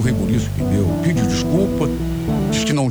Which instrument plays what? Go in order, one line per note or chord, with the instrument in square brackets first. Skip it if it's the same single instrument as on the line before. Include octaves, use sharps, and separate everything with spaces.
[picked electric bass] G1 [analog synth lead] A3
[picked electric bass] G1
[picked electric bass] F#2 [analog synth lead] B3
[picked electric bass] E3 [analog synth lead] D4
[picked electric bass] G1 [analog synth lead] B3
[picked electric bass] E3
E3
E3
[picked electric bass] D3 [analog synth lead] A3
[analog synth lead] G3
A3